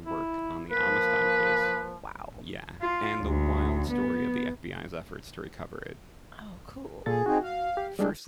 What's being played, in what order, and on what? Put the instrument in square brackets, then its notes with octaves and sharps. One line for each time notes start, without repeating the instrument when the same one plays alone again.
[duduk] E4
[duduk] F3 [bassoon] A#3 [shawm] B4
[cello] F4
D2
B3
[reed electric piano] A#2 A4 A6 [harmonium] G#4
[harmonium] C4 D#4 G#4 [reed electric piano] F#4
[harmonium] F5
[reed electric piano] G4
G3 G#3 D4